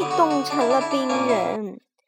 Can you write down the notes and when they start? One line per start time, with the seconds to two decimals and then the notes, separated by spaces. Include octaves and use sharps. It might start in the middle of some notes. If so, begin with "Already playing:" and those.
Already playing: D3 F#3 B3
0.11 F#4
0.31 F#4
0.50 D4
0.61 E4
0.71 D4
0.81 E4
0.91 D4
1.09 A#2 A#3 C#4
1.29 E4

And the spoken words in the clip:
冻成了冰人。